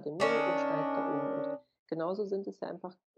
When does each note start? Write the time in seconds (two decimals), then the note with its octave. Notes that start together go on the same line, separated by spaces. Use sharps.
0.20 D#3 C#4 D4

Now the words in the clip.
den Müll und steige da um. Und genauso sind es ja einfach